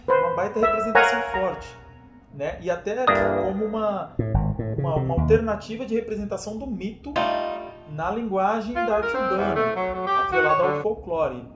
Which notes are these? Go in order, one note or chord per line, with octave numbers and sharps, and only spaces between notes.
B4 C5
E5
A#4 C#5 F5 F#5 G#5 A#5
A#5
G2 A#2 D3 E3 A#3 D4 D#6
A2
G#1
A2
C#3
C3
D#2
G3 A3 D#4 F4
F4
G#4
A#4
C4
E2
A3
F#3
F#3
G4
F#4
C#5
D3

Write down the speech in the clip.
uma baita representação forte, né? E até como uma, uma, uma alternativa de representação do mito na linguagem da arte urbana, atrelada ao folclore.